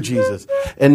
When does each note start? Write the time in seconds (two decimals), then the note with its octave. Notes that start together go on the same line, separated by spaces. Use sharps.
0.15 C5
0.49 C#5